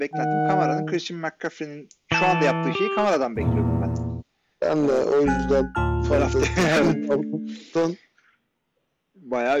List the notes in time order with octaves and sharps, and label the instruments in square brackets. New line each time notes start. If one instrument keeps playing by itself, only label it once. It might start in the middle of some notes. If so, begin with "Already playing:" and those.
[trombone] D#3 [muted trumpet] F#5
[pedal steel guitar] E3 A5
G4
[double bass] E2 A#2
[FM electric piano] A#1 F#3 C4 G#5 F#6
D2 A2 F4 A5 F6
A3 D4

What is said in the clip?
beklentim kameranın Christian McCaffrey'nin şu anda yaptığı şeyi kameradan bekliyordum ben. Ben de o yüzden farklı Bayağı